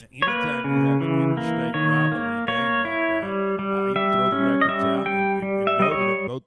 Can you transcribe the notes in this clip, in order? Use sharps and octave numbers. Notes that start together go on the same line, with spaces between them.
C#5
A#3 B4
C#3
E3
A#3
D#3 C#5
A#3
A#3 C#5
E4
G3
G3
G3 E5
C#4
D#5
G3 E5
G3 G5
G3
E5
G3 D#5
C#5